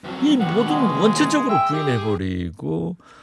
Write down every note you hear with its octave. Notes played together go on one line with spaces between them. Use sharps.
F2 F#3
D#2 B2 F#5
G#3
E5 G5
G4 G#4